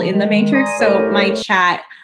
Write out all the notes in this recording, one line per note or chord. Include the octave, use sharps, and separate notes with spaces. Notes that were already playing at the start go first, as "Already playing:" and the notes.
B2 D#3 F3
D#3 G#3
D5 G#5 A#5 C6 D#6
C2 A2 A3 G4 A#4 C#5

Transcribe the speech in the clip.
in the matrix. So my chat